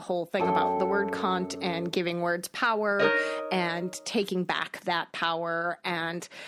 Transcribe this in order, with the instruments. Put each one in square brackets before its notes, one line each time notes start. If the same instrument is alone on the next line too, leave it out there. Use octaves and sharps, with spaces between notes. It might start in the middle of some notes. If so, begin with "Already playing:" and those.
[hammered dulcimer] F#2 A4 G5
[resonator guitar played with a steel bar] D#4 A#4 C#5 D#5